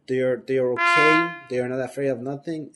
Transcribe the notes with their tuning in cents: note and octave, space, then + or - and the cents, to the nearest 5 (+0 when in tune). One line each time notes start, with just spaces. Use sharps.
F4 -20